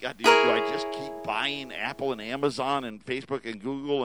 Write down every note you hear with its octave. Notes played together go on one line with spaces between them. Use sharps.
E4 G#4 A#4 C#5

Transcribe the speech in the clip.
God, do, you, do I just keep buying Apple and Amazon and Facebook and Google